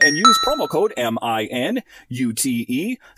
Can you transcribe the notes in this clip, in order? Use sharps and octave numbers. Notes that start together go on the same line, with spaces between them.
A#6
E6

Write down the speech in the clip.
and use promo code M-I-N-U-T-E-C-A-S-T.